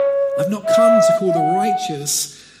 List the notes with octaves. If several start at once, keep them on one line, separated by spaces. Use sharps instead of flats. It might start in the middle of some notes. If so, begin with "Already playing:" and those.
Already playing: C#5
E5
E5
F#5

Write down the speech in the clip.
I've not come to call the righteous,